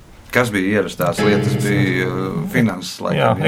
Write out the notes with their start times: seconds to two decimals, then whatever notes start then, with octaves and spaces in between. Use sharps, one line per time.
1.18 C2 G#2 F3 G#3 A4 G#5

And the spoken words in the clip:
Kas bija ierastās lietas, bija uh, finanses Jā, laikam.